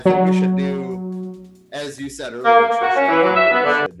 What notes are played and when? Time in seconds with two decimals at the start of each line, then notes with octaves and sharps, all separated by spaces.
0.05 F#3
2.45 A#3
2.58 A#3
2.70 A#3
2.82 F#4
2.95 C#4
3.08 E3
3.22 F#3
3.34 E5
3.51 B3
3.64 D3